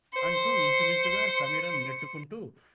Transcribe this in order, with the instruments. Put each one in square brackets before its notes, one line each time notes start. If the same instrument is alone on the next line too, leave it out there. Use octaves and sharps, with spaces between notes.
[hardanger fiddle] C5 [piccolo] C#7